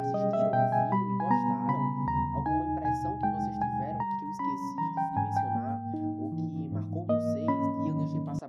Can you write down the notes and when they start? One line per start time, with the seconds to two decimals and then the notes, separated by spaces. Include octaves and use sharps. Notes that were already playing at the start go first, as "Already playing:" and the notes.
Already playing: B2 C#4 G#4 G5
0.14 G3 D#5
0.33 E5
0.53 B2 G5
0.72 G#5
0.92 G3 B5
1.20 G#5
1.30 B3 A#5
1.69 C#3 B5
2.07 D#2 A#5
2.46 D#4 G#5
2.85 B2 G#5
3.23 G#3 G5
3.62 B2 G#5
4.00 G3 A#5
4.39 C#4 B5
4.78 E3 A#5
4.97 G5
5.16 G#2 G#5
5.36 G5
5.55 A#3
5.94 D#4
6.32 E3
6.71 G#2
7.09 A#3 D#5
7.48 C#4 B5
7.87 D#3